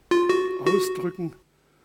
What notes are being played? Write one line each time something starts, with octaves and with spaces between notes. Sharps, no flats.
F4
F#4
F#4